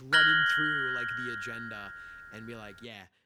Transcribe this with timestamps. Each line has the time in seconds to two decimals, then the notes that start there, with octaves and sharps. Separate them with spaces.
0.13 F6 F#6 G#6 A#6 F#7 G7